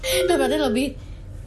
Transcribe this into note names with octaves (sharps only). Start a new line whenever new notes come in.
C5
F#4
F4
G#4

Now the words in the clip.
Dapetnya lebih